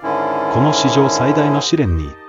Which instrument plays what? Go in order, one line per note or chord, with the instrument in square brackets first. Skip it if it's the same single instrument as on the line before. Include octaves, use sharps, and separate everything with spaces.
[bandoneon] G#2 D3 D#3 C#4 E4